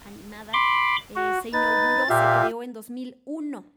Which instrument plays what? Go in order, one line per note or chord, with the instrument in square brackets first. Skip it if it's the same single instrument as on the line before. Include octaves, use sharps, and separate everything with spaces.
[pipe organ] B5 C6 D6
F#4
[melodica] D#4 B4 [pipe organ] A6
[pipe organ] A#2 [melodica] G4 E5 F5